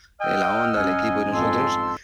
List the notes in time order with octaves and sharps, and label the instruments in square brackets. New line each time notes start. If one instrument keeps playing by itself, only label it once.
[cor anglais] D#5 [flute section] F#5 E6 F6 [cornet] G5
[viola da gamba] F#2 [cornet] G#5
[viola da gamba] F2 G#2 F3 [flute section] A5 C6 E6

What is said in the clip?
eh, la onda, el equipo y nosotros,